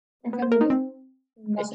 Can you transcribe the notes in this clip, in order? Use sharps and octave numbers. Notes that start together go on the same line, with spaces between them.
B3
C5
A#4
D#4
C4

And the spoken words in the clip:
enfermería? No es sé.